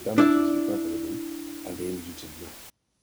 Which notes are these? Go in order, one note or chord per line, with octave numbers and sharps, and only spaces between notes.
D4 E4 D5